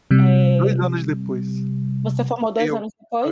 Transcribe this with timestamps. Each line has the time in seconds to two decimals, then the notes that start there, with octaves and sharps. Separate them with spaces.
0.11 C3 G3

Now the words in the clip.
É... Dois anos depois. Você formou dois eu, anos depois?